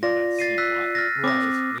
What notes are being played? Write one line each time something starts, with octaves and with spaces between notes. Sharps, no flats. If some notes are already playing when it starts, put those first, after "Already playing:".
F4 D5 A#6
A6 C7 D#7
E6 F#6 B6
F6 A6 A#6
C4 D6 D#6 A#6